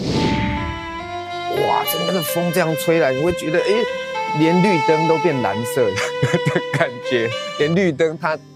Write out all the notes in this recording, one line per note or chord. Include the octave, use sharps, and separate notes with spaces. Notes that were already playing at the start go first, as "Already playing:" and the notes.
D4
E4
F4
F4
G#4
D5
C5
C5
B4
C5
A4
B4
C5
D5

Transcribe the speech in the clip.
哇，真的是风这样吹来，你会觉得哎。连绿灯都变蓝色的的感觉，连绿灯它